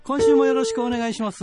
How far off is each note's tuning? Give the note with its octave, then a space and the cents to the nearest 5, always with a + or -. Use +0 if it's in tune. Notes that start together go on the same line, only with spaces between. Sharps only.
A4 +35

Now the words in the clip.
今週もよろしくお願いします。